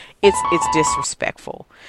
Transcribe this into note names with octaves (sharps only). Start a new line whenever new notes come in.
A5
B5
C#6
A5
B5
B5
C#6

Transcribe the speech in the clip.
it's it's disrespectful.